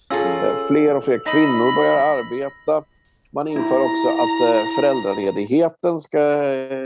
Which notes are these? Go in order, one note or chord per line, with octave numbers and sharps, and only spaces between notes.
C#4 F4 G#4 A4 A#5 E6
D#4 D#5 B5 A#6
E4 G4 A#5 B5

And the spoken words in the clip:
Mm. Eh, fler och fler kvinnor börjar arbeta. Man inför också att eh, föräldraledigheten ska